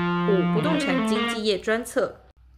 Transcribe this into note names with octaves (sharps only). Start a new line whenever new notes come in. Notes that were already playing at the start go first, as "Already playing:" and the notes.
Already playing: F3
D#3
F3
D#4
C#4
C4
A3
A#3